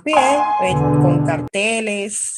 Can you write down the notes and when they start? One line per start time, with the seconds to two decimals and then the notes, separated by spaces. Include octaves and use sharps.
0.13 G#5 C6
0.64 E2 B2 D3